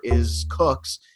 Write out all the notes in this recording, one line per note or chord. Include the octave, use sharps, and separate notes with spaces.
D#2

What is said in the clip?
is Cooks,